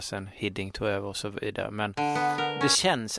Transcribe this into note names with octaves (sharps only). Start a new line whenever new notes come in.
D3
B3
A#4
C#4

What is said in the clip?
sen Hidding tog över och så vidare. Men det känns